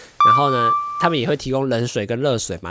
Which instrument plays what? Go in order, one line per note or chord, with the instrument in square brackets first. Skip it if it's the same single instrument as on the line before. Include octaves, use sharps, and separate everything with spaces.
[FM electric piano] D6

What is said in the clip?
然后呢，他们也会提供冷水跟热水嘛。